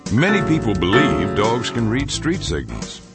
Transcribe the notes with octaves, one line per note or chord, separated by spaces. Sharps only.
F#6
C#3 F#3 A3 E6 A6
C#3 F#3 A3 E6 A6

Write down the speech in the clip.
Many people believe dogs can read street signals.